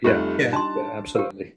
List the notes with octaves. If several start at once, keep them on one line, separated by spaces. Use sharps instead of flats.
F1 G3 A3 D#4 F4 G4 F#6
D4 D#5 A5 C6
G4 A#4 C5 F5